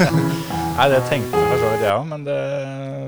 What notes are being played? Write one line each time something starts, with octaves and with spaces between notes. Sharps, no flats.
C#3 E3
E2
B2
E2 G#4 G#5